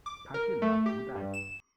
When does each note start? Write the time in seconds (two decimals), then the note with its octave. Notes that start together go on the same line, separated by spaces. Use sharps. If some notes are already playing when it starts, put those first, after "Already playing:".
0.06 D6
0.34 A#4
0.62 A3
0.86 G4
1.15 G2
1.34 E7